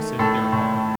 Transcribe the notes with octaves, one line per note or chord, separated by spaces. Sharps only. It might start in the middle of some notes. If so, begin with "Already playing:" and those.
Already playing: D#3 A3
A2 A4
A2